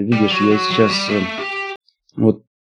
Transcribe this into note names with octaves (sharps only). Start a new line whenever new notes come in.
G3
F#3
F#3
F#3
G3
A3
G4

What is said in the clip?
видишь, я сейчас... Э, вот